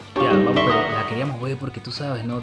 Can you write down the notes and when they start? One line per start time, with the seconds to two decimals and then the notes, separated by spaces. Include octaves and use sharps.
0.16 D4 F4 G4 C#5 C#6
0.31 G2 C#3 D#4
0.56 D3 D5 E5 C6 C#6
0.69 A#4 F#5 D#6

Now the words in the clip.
Ya, vamos, pero la queríamos ver porque tú sabes, ¿no?